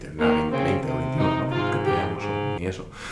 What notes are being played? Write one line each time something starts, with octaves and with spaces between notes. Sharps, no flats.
D#3 A#3
C#3 C4
C3
D#4
G#2 F4
G4
G#2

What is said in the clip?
nada, 20, 20 o 21, ¿no? Que teníamos, o ni eso.